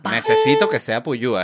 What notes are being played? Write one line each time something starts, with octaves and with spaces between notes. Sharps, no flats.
A4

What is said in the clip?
pa. Necesito que sea puyúa.